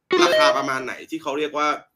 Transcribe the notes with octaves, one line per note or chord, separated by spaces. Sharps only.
F#4
F4
C5
D#5